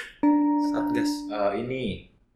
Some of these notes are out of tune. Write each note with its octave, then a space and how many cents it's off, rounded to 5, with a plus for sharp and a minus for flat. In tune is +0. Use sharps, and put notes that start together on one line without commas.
D4 +0 A#5 +5